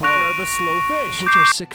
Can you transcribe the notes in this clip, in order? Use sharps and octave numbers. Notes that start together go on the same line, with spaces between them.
C#6 F#6 A#6 D7 F7
D6 G6 C7